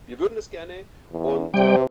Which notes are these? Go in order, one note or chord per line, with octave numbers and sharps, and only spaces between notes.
E2
C3 G3 G5